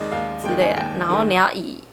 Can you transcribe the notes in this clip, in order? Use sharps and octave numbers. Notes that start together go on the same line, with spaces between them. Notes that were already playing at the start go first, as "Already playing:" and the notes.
Already playing: D#2 D#3 G#3 D5 D#5
D#2 F5
D#3 G#3 G5
G#5
D#2 G5
D#3 G#3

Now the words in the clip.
之类的，然后你要以。